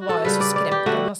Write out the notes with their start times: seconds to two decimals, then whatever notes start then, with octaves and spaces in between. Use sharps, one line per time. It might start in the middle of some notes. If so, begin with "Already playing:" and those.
Already playing: F#4 C#5
0.09 A4
0.25 C#3 G3 B4
0.41 D5
0.56 D5
0.71 G4
0.86 D3 A3 F#4